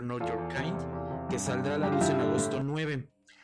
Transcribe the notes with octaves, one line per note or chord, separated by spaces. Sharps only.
E2 F4 A4
E2
C3
E2
E2
C3
G2
G2
D3
G2 G4
F4
G2 E4 G4
D3
A2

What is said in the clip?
Not Your Kind, que saldrá a la luz en agosto 9.